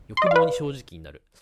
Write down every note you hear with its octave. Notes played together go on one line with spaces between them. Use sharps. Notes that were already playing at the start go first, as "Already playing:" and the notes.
B4 D5 D#5 F5 C6